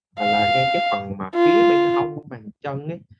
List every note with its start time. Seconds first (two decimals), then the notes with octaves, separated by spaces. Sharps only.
0.19 F5
1.35 F4